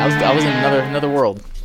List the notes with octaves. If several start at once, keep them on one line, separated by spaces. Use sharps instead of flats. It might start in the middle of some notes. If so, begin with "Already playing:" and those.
Already playing: D3 A3
B3
A#3
A3
G#3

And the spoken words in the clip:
I was I was in another another world.